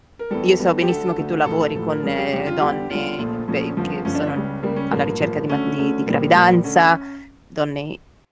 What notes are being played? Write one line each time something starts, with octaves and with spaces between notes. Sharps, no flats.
A#4
E2 E3 G3 A4
E2 E3 G3
G4
D2 D3 A3 A4
D2 D3 A3
A1 A2 F3 A4
A4
A1 A2 F3 A4
A#4
F2 C#3 G3 A#4
G4
F2 C#3 G3 G4
F4
E2 D3 G3 G4
E2 D3 G3 F4
A#1 A#2 F3 A3
A#1 A#2 F3 A3 C#4
G1 G2 F3
G1 G2 F3 C#4
D4
C#4
C#2 C#3 G3
C#2 C#3 G3 A#3
C#4
A1 G2 F3 A#3
A1 G2 F3
D2 D3 A3 C#4
D2 D3 A3
A#1 A#2 G3 A#3
A#1 A#2 G3
D3 A3 C#4